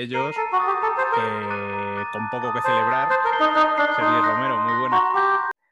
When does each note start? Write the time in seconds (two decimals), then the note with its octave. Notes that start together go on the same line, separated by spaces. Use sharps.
0.14 A#4 C7 D#7
0.36 A4 A#5
0.52 F#4
0.59 D#6 A6
0.67 G4
0.82 A4 A#5
0.98 C5
1.05 D#6 A6
1.12 A#4
1.27 A#5
1.50 D6 F#6 A6 D#7
1.73 A#5
1.97 D6 F#6 A6 D#7
2.19 A5
2.42 D#6 A6
2.65 C5 A5
2.87 D#6 A6
3.10 C5 F#6
3.25 A#4
3.32 C7 G7
3.40 D#4
3.55 D#4 F#6
3.78 D4 C7 G7
4.01 D#4 C6
4.23 F#6 A#6
4.46 C6
4.68 F#6 A#6
4.92 F#4 A#5
5.14 G4 D6 G6